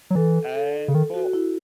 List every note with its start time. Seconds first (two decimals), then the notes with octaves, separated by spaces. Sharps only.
0.10 F#3
0.15 E3 A4
0.55 A4
0.88 C#3
0.94 D#3 A4
1.14 F#4
1.26 F#4
1.33 E4